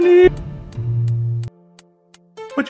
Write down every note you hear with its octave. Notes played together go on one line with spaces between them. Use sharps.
D3 A3
F#2
A#2